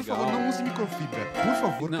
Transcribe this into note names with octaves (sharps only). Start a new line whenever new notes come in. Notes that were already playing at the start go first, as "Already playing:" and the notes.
G4
F#3 C4
F3 G#3
F4
D3 C5
A#3 C4 C#4 E4 F5